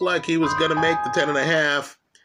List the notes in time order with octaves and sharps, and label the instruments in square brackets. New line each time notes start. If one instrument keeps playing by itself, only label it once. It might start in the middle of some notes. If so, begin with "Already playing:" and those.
Already playing: [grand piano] B5
[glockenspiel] B5 D#6 G6 [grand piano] C6
[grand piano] G#5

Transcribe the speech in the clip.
like he was going to make the 10.5.